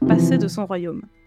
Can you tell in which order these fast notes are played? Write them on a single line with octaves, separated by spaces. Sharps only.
C3 F3 E3